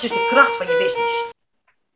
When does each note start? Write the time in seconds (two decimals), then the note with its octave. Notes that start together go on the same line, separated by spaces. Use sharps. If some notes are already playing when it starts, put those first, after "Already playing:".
0.11 A#4
0.67 B4
0.96 A#4